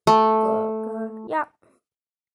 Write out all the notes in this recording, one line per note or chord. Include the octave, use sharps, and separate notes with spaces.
A3